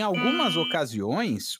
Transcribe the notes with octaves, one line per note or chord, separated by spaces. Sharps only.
B3 D7 F#7
E7 G7
F#7
G7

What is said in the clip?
algumas ocasiões,